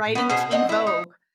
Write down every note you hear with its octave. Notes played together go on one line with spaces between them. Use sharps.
B3 C#4
B2 G#4 C5
C4 D4 D#5 F#5
E4 B4
D#4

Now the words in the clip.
writing Teen Vogue.